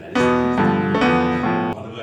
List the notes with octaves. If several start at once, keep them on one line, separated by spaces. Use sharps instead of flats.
E2 B2 B3
G2 D3 F3
A3
E2 D3 F3 B3
A2 F3